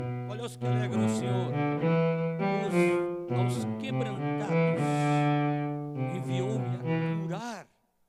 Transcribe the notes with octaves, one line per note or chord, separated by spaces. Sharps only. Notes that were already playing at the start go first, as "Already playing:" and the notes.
Already playing: B2
B2
A2
B2
D3
E3
G3
F3
B2
A2
C3
D3
E3
D3
C3
C3
B2
E3